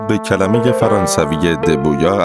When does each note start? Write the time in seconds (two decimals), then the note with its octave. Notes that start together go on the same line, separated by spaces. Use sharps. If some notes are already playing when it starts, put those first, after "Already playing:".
Already playing: A3
0.40 A3
0.54 A#4
0.67 C5
0.81 G3 A#4
1.21 A3
1.63 F4 A4